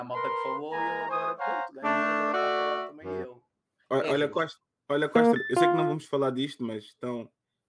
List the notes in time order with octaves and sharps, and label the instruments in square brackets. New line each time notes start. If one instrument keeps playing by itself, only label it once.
[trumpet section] A#4 B4 C6
G#3 A#3 A#4 G#5 A#5
A3 C5 G#5 C#6 D#6
C5 C#5 F5 F#5 G#5 A#5
[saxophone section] A3 D4
A3 F#4 D5 E5
F#2
[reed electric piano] A#3
A6
F4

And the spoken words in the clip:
há malta que falou e ele agora, pronto, ganhou, agora está a falar também ele. Olha, É olha. Costa, olha, Costa, eu sei que não vamos falar disto, mas estão.